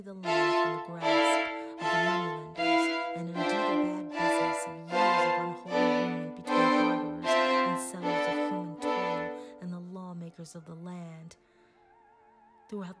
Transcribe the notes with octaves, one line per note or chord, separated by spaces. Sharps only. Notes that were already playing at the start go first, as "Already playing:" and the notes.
F4 A4 E5 A5
E4 A4 D5 F5
F4 A4 E5 A5
E4 B4 F5
D4 F4 C5 E5 G5
E4 B4 D5 F5 A5
B3 F4 C5 F5 A5
B3 D4 A4 D5
B3 D4 A4 C5 G5
C4 F4 C5 E5 A5
B3 D4 A4
B3 D4 A4